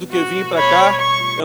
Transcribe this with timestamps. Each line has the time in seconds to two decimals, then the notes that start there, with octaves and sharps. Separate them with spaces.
0.11 F#4
0.56 C#5 B5
0.99 C#6